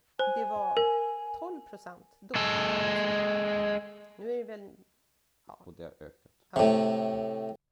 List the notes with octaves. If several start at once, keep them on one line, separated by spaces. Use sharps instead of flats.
C5 G#5
A#4
G#3 A4
A2 C3